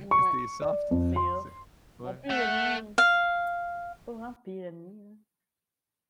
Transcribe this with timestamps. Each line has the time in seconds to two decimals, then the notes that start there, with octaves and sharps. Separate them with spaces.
0.11 C#6
0.62 D5
0.91 F2
1.16 C6
2.30 A3 F#5
2.98 F5